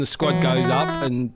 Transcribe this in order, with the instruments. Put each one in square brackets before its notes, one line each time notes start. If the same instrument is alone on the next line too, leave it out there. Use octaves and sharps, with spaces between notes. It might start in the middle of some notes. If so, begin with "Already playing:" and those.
[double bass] E3 [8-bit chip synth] F#3
[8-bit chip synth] F#3
F#4
A4
F#4
E4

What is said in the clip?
the squad goes up, and